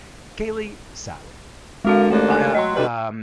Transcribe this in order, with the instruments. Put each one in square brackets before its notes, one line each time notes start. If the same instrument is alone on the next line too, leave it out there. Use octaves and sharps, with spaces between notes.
[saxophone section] D3 A#4 [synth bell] G#3 F#4 F5
[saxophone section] D#2 D4 A4 [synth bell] A3
[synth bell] G#5 F#6
[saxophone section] F#3 [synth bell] D#5 C6
[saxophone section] D2 G3 B4